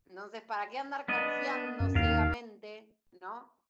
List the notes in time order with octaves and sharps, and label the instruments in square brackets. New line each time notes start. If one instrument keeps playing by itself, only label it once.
[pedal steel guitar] B3 D4 D#5
[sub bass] F#2
[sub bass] D#2 [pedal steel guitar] D#3 F5